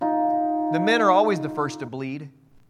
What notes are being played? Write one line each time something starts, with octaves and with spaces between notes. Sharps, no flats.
D#4 F4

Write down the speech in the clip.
The men are always the first to bleed,